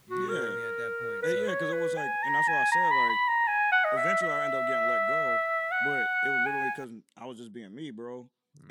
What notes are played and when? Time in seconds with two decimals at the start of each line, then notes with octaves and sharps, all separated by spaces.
0.10 F#4
0.29 A#4
1.22 B4
1.48 C#5
1.73 B4
1.97 G#5
2.23 A#5
2.48 G#5
2.72 A#5
2.91 B5
3.09 B5
3.28 A#5
3.47 G#5
3.72 F#5
3.85 D#5
3.97 E5
4.22 E5
5.72 F#5
6.46 G#5